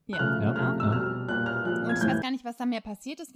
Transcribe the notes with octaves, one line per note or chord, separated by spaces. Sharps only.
F#6
C#3 F3 A3 F6
C3 F3 A3 F6
E6
B2 G3 F6
A#2 G3 F#6
F6
A#2 F3 G#3 F#6
G#6
A2 E3 G3 G6